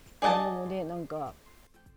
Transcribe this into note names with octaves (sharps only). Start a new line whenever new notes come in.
G#4 D5 D#5 F#5 A5